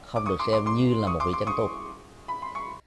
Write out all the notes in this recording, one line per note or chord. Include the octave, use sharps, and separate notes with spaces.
D6
C#6 D#6
C6 D6
C6 D6
C6 D6
C#6 D#6
C6 D6
C6 D6
C#6 D#6
B5
C6
C#6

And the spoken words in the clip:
không được xem như là một vị chân tu.